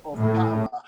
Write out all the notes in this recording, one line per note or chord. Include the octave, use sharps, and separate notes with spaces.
A2